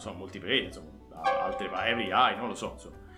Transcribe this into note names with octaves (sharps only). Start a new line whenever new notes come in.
C5 C#5 G5 C#6 D6